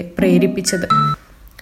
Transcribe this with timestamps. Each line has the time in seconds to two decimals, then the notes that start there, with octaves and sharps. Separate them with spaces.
0.20 G#3 B3 C#4
0.38 D#5
0.66 F#6 A6 A#6
0.90 D3 F#3 A3 E6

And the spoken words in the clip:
പ്രേരിപ്പിച്ചത്.